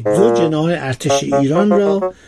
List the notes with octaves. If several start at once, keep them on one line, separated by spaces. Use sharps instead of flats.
G#2
A#2
C#3
C#3
F3
F3
D#3
F#3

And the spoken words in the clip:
دو جناح ارتش ایران را